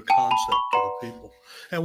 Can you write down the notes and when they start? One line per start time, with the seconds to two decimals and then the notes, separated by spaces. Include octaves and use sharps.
0.10 G5 A5
0.31 A5 B5
0.52 B5 C#6
0.73 B4 D5 F#5 A#5 C6